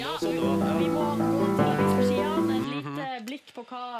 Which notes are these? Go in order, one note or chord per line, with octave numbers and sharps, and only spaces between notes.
E3
G2
A1
E3
A2
A1
G3
D3
G2
B3
G3
A2